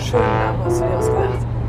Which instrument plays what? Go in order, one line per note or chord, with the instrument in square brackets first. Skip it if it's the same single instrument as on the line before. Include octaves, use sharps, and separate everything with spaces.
[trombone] A2 [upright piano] B4
[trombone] B2 [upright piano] F4
[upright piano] E5
A4
G4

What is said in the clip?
Schönen Namen hast du dir ausgedacht.